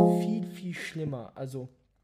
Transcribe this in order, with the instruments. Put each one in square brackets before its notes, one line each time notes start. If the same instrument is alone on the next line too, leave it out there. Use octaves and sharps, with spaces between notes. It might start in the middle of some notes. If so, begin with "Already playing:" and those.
Already playing: [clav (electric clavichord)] F3 G#3